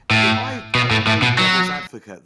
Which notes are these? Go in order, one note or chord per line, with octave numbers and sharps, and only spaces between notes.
A2
B2
A2
A2
B2
F#3